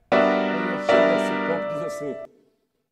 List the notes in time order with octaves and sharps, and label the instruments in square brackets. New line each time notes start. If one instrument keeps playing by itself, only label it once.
[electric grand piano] G3 B3 D4 F#4 A#4 [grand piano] D5 E5
[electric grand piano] G3 B3 D4 F#4 A#4 [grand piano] D5 E5